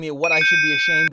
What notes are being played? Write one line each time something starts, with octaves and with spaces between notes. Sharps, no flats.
D#7
C#7
G6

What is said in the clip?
me what I should be ashamed